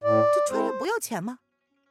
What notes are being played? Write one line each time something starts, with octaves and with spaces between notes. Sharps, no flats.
A2 D5
G#3 C4 E4 C5